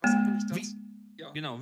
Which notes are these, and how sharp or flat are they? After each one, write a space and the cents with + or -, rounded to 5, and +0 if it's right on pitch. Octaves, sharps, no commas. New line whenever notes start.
G#3 +0 B3 -45